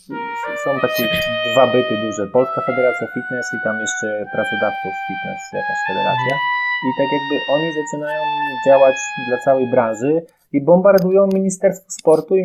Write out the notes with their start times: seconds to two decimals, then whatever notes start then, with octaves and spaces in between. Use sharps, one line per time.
0.12 A#4
0.44 D5
0.77 D#5
2.36 E5
2.67 F5
3.00 F#5
4.27 G5
5.54 G#5
5.86 A5
6.18 B5
6.82 A#5
8.09 A5
8.41 A5
8.72 G#5
9.37 G#5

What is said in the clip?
są takie dwa byty duże. Polska Federacja Fitness i tam jeszcze pracodawców fitness, jakaś federacja. Mhm i tak jakby oni zaczynają działać dla całej branży i bombardują Ministerstwo Sportu i